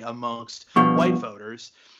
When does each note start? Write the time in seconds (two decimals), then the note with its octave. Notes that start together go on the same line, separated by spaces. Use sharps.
0.76 G2 B2 F3 C#6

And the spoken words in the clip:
amongst white voters.